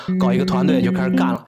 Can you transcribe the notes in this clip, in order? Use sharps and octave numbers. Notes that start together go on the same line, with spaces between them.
F#3
F#3
F#3
F#3
C4
F#3
F#3
C4